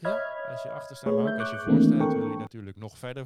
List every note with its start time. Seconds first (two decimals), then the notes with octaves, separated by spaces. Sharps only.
0.05 C#5 D#5 E5 B5 F6 G#6
1.06 A3 G#4 B4 C#5
1.25 E5 G6
1.40 C#6 D6 F#6 G6
1.67 D#3 E3 A3 A#3 C4 D4
2.00 A4 A#4 G5 C#6